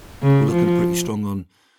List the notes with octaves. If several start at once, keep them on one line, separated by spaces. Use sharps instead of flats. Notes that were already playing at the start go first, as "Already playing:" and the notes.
C#3
F3